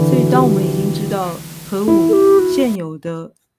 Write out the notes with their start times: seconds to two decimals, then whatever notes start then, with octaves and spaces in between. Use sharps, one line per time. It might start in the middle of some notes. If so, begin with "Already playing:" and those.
Already playing: D3 E3
0.12 F#3
0.31 G3
1.88 E4
2.09 A4
2.13 G4
2.39 F#4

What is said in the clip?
所以，当我们已经知道核武现有的